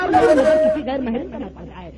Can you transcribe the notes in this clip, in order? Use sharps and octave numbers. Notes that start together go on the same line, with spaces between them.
F#5
A#4
D#5
C5
D#5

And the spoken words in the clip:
اور میری نظر کسی غیر محرم کا نہ